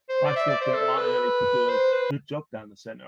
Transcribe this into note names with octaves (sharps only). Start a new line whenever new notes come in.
C5
D5
E5
D5
C5
A4
B4
C5
B4